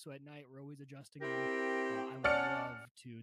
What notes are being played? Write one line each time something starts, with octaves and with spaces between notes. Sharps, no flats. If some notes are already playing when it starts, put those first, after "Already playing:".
C4 E4 G4 A#4
C#4 D5 F#5 A5 F6 C#7